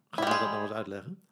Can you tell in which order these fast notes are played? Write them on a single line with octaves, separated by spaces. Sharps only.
E4 G3 G#3 G#4